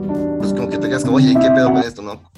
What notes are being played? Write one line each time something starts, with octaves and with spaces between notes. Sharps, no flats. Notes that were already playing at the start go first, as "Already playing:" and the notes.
Already playing: E2 G3 F#4
D4
G3
D4
C3
C3 E4 E5
C3 F#4 F#5